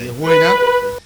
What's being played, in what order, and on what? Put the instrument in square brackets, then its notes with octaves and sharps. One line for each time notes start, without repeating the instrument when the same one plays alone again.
[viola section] B4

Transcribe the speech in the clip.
y es buena, Sí.